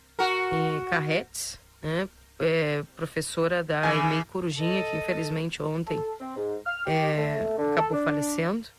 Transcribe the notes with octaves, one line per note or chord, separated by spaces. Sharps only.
F#4 A#4
C#3 E3 G#5
A4 D#5
A4
C4
G#2
F6
G4
A3
D3
A4
D4